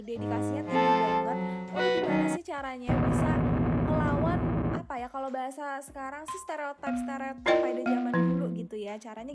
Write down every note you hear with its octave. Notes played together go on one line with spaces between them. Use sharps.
G#2
F3 C4 A4
F#3
F#4 B4
D#3 F#3 C#4
A1 D#2 B2
C6
B3
E4 F4 A#4 D5 D#5 G5
B3 F#5
F3 E4